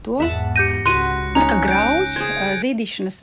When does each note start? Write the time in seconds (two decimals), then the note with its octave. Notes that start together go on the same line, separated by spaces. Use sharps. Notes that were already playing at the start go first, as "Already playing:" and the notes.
0.20 E2 G#2 E5 F#5 A5
0.56 G4 G6 A#6 C#7 D#7
0.86 C#2 F#4 B4 A#5 C6 F#6 D#7
1.35 C#4 D#4 A#5
1.68 G6 D7
2.16 G#4 C5 G#6